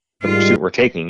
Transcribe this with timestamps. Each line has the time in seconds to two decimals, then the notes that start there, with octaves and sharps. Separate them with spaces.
0.23 G#2 D#3 G3 F4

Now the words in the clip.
the pursuit we're taking.